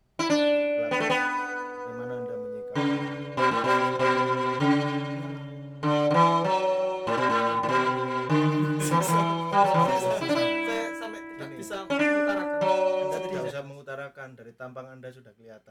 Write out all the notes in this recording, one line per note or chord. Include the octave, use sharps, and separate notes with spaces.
E4
D4
B3
A3
B3
C#3
B2
A2
B2
B2
C#3
D3
D3
E3
F#3
A2
B2
A2
A2
B2
D3
E3
F#3
E3
G3
F#3
E3
F#3
E4
D4
E4
C#4
D4
F#3